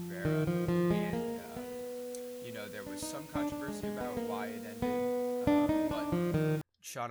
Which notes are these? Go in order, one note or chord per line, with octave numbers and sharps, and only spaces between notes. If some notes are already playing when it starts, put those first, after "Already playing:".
Already playing: F3
D#3
F3
F3
G#3
A#3
B3
D4
D#4
D4
D4
G#3
G#3
B3
A#3
B3
D4
D#4
D4
F3
D#3